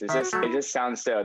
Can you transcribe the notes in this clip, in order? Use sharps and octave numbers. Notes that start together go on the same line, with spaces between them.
D#3 E5
F#4
F#3 A3 F#4
E4